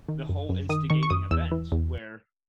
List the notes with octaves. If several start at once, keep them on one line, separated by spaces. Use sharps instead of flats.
D#3
F#2
F#2
D#3 D#6
D#3 C#6
C#6
F#2 D#6
E2 E6
E3
E2